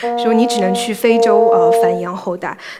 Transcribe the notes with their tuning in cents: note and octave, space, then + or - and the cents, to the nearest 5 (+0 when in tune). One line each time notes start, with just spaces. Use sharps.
A#3 +35
A#3 -20